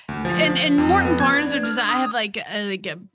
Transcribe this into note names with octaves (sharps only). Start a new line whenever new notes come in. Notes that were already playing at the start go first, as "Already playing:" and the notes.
D2
F3
F2
B3
G#6
D4
F6
D#6